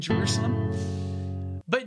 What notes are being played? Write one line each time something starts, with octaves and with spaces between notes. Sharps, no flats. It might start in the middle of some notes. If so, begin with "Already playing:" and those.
F#2 A2 C#3 A3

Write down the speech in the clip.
Jerusalem. But